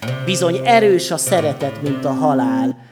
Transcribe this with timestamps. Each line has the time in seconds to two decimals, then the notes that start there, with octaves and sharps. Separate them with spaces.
0.02 A2
0.08 C3
1.27 C3
1.38 A2
1.61 A2
1.86 C3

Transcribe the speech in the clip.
Bizony erős a szeretet, mint a halál,